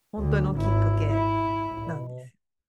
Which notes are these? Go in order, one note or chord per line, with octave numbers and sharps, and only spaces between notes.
D2 D3
G#1 E4
E4